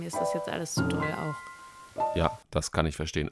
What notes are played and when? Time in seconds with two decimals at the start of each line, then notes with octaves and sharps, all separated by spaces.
0.13 B4 D5 E5 G5 B5
0.77 F1 F2 C#4 F6
1.00 C6 B6
1.96 D5 D#5 A5